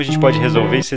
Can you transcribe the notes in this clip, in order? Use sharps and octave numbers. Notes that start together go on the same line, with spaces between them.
D#3
B4
F#3 A4
B4